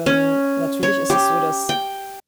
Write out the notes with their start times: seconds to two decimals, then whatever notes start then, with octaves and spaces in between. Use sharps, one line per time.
0.06 C#4
0.83 C#5
1.10 G4
1.69 G5